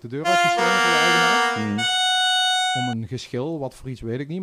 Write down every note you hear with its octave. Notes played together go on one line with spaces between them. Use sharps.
F4
A#3 B3
F#5